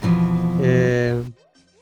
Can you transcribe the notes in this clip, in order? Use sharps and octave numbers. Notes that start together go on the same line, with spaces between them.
F2 B2 E3 F3